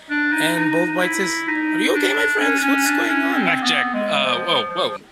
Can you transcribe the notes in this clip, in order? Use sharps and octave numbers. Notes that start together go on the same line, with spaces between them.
D4
D#4
D#4
E4
D#4
D4
C#4
D4
C#4
D4
C#4
C4
B3
G#3
F3
F3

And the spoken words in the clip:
And Bold White says, Are you okay, my friends? What's going on? Blackjack. Uh, whoa, whoa.